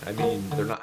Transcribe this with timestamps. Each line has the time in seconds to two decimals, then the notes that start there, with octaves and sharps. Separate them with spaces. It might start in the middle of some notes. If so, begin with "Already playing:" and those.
0.18 D#3 F#3 A#3
0.52 D3